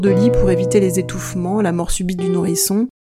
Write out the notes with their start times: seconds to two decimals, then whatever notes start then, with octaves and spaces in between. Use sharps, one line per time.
0.06 F2 B2 B3 D#4 B4
2.19 G4